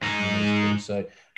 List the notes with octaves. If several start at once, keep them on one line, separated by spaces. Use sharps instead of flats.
G#2 D#4